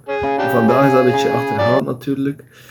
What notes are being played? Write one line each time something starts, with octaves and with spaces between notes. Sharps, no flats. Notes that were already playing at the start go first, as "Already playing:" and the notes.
C#4 G#4
C#3
D4 G4
C#3 C#4 G#4
C#3
F#3 D5